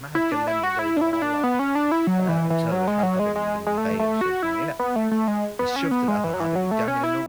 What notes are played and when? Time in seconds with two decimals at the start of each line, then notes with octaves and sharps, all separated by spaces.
0.15 E4
0.32 D4
0.48 E4
0.63 F#4
0.79 E4
0.97 D4
1.01 E4
1.13 E4
1.22 D4
1.44 B3
1.59 C#4
1.75 D4
1.92 E4
2.07 F#3
2.28 E3
2.50 E3
2.72 F#3
2.88 G#3
3.03 F#3
3.19 G#3
3.36 G#3
3.67 G#3
3.78 A3
4.00 A3
4.21 F#4
4.43 E4
4.79 B3
4.96 A3
5.12 A3
5.28 G#3
5.59 B3
5.76 C#4
5.91 B3
6.08 G#3
6.24 E3
6.34 F#3
6.40 E3
6.56 F#3
6.71 A3
6.88 C#4
7.03 E4